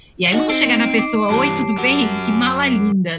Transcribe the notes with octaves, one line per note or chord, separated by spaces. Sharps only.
D#4 F#4 D#5
C4 C7 D7
D6 C7
G2 E3 G4 C#5 A5
F#2 F#4